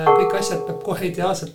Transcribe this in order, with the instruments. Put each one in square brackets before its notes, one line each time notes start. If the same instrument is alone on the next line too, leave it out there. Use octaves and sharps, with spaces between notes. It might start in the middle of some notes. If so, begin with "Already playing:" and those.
[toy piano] G#4 A#4 F#5 A5 C#6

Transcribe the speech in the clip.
kõik asjad peab kohe ideaalselt